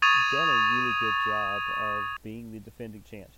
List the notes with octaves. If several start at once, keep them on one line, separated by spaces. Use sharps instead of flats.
C#6 D#6 G#6 A6 D#7 F7